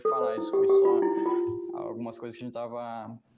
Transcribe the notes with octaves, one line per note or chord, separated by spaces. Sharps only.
A4
C5
E4
G4
G4
F4
E4
E4
F4